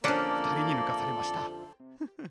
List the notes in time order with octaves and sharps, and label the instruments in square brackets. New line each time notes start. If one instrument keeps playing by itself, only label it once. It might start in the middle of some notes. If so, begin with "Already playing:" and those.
[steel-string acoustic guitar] D3 F3 [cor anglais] A#3 [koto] C#4 D4 F#5 [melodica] A4 D5